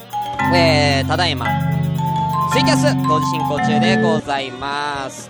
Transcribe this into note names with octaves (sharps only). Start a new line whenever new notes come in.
G#5
G#5
F#2 C#3 G#3 C4 A5
C#3 E3 G#3 G#5
A5
A5
C6
C#3 F#3 C4 A5
C6
A5
G#5
C3 F#3 A3 F#5
A4